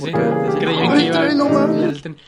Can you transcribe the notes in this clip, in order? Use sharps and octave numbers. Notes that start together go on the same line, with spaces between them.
C#3 E3 G3 A#3 G#4
G#4
G4
A#2 G3 A#3 F#4
E4
D4
C3 E3 A3 D#4